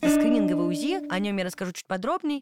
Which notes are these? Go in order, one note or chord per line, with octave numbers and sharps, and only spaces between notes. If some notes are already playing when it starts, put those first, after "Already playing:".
D4 D#4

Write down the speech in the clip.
Это скрининговый УЗИ. О нем я расскажу чуть подробнее.